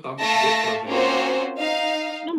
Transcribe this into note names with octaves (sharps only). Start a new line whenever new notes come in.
A3 A4 E5 F5 A5 A#6
A#3 C4 C#4 F4 F#4 C5
D#4 F5